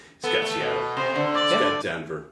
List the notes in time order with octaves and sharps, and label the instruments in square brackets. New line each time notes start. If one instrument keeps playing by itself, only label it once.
[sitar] B3 [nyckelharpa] A4
[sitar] A3
B2
[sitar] C3 [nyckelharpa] C5
[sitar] D3
[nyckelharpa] D5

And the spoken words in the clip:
he's got Seattle. He's Yeah. got Denver.